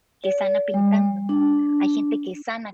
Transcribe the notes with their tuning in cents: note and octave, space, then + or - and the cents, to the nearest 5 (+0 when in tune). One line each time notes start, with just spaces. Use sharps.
D5 -45
G3 +45
D4 -10